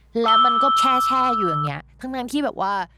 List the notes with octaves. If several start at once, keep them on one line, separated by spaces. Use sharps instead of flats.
D6 E6 G7